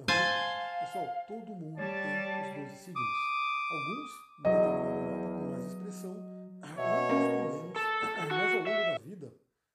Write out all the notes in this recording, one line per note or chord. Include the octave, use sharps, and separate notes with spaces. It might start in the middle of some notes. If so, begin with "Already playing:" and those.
C5 F5 G#5 A5
G3 C#5 D5 A5
D6 D#6
E2 F#3 D#5
B2 C#5 E5
A#3 C#4 A#4
A4
F#4
E5